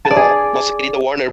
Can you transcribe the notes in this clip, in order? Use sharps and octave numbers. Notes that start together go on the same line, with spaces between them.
A5
D5
G#4